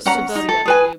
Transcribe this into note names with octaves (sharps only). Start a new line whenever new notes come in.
C#4 F#5 A#5
D#4
A4
G#4 B4 G#5